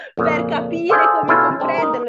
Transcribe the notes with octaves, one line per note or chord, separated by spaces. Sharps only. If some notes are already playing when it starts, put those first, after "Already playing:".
F2 A#2 C#3
G#4 A4 C5 D5 E5 F5
B2 C#4 E4 F4 A4 F5
C3 G#3 C4 D4
D#4 A#4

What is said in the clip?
per capire come comprenderlo.